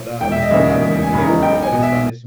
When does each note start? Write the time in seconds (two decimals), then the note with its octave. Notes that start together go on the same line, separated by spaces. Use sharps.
0.21 E1 G5
0.32 E5
0.42 D#5
0.51 D#2 C#3 E3 E5
0.81 E1
1.02 G#5
1.12 D#2 C#3 E3 B5
1.22 A#5
1.42 B1 G5
1.62 G#5
1.72 B2
1.83 E5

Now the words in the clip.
da missionária Elenil, como ela está nesse